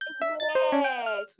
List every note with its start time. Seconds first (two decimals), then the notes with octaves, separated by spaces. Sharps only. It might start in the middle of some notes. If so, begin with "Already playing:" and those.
0.01 G6
0.22 E5
0.40 A6
0.55 C5
0.72 C#4
0.84 G5
1.06 F6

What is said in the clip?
Yes, yes.